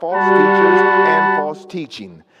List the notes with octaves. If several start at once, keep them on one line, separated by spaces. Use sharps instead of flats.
G3 F#4 F#5 A5 B5